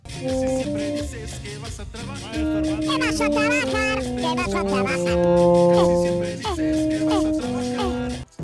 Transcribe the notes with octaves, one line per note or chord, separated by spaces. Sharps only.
C4
D4
D#4
D#4
D4
C4
B3
G3
F3
D#4
D#4
B3